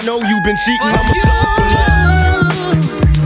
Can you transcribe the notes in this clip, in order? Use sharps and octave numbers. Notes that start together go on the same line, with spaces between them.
G5
G#5
A5
G#5
F5
F#5
F5